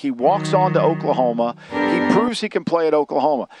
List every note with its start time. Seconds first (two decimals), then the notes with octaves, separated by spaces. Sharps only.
0.21 D#3 F#3
1.73 B3 D4 G4 A4 A#4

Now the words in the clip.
He walks on to Oklahoma. He proves he can play at Oklahoma.